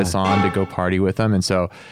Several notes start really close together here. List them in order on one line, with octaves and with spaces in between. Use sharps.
G#3 C4 A4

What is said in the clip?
us on to go party with them, and so